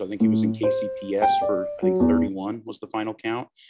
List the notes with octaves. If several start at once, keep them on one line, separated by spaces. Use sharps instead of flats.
A2
C5
G5
D5
F#3
E2